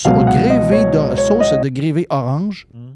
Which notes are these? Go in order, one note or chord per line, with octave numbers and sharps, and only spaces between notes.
C#2 B2 F#3 F5
F#5
D#5
C#5
C#5
D#5